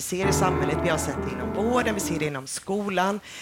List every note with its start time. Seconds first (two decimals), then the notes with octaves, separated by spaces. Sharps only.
0.23 E1 D#2 C#3 F#4
0.41 F#4
0.51 F4
0.59 F#4
0.76 E4
0.94 C#4
1.17 G3
1.42 A3
1.55 A3
1.65 A#3
1.74 E4
1.84 D#4
2.01 D4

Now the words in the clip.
ser i samhället. Vi har sett det inom vården, vi ser det inom skolan,